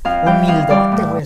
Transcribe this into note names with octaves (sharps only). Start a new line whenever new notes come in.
F2 F5
E3 G3 G5
F2 F5
E3 G3 D5
A2